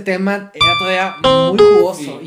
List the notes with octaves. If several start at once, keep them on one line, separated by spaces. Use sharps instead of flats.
D6
C4
G#4